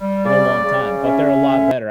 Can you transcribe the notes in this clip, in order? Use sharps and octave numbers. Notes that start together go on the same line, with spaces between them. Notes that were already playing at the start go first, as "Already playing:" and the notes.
Already playing: G3
C#3 D5
C#3
C#4 E5
D3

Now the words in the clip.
in a long time. But they're a lot better.